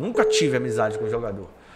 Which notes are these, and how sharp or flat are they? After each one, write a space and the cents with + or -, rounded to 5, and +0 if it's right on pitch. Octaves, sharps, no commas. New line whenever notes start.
A4 -30